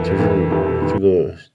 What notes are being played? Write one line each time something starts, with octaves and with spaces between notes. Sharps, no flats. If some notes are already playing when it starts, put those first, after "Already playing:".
Already playing: F2 E3 A#3 A4
F2 E3 A#3
F2 E3 A#3 G4
A4
E3